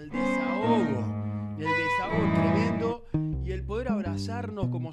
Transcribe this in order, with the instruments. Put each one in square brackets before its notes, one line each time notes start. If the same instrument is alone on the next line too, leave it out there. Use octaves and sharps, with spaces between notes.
[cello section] G3 B3 C#4 C5
A#2 A3 D#4 A#4
G#2
B4
F#2 A2 E3 G3 D#4 E4
[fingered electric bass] D#3
C2
G#3
G2
B2